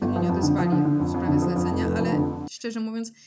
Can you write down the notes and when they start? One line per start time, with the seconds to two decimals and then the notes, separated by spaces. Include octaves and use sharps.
0.02 G1
0.16 F3
0.29 F2
0.43 D3
0.58 F3
0.72 D3
0.85 D3
1.00 F2
1.14 F2
1.28 D3
1.42 F3
1.56 F2
1.71 F1
1.84 F1
1.99 F2
2.12 D3